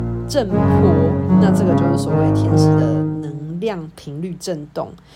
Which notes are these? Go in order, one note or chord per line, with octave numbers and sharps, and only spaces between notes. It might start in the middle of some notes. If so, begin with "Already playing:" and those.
Already playing: A#1 A#2
G#1 F#2 C#3 G#3
G#1 G#2 F#3
C#3
G#1 G#2 D#3
D#3